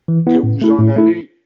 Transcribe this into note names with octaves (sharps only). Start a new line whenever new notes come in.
E3
B3 E4
A2
A3 E4
A2
A3 E4